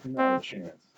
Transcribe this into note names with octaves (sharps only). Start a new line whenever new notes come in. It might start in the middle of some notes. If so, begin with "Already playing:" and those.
C4